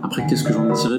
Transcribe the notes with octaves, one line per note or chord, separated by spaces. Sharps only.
D3 D#3 F#5 G#5
D5 E6
F#4 A#4 B5